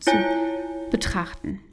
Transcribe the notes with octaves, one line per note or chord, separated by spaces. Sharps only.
E4 F4 C#5 G#5